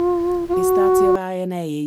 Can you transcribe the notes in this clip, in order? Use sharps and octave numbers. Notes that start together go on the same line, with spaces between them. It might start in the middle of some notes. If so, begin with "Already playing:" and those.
Already playing: F4
F4
F#4